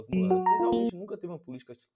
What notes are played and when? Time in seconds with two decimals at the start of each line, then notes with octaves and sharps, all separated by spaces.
0.13 F#3
0.31 F#4
0.46 A#5
0.60 F4
0.72 A#3